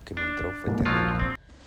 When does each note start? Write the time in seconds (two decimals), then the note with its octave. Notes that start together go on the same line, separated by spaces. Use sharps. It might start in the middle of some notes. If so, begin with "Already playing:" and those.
0.17 D4
0.67 G#2 A#3
0.85 A#1 F3 F#3 F4
1.20 C4